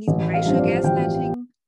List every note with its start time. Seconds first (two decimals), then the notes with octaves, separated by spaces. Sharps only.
0.08 A1
0.34 F5
0.46 G2 F3 C4
0.58 D5
0.84 A1 G5